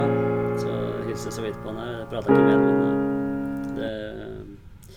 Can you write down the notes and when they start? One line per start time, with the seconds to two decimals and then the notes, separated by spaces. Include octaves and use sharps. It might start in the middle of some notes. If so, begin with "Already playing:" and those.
Already playing: A#2 F3 C#4 G#4
2.28 C#3 G#3 C#4 A#4